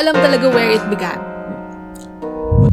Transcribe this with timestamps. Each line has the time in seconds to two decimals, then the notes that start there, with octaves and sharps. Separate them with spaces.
0.14 F3 A#4 C5 C#5
0.51 F#2 F#3 G#3 D#4 G5 A#5
2.22 D#3 B3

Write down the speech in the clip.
alam talaga where it began. Hmm. What